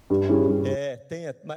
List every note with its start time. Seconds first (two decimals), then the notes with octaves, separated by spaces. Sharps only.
0.10 G2
0.29 G3 C#4 E4 G#4
0.48 G2